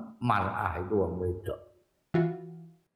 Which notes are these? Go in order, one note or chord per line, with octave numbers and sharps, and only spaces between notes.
E3 F4 F#4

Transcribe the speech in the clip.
mar'ah iku wong wedok.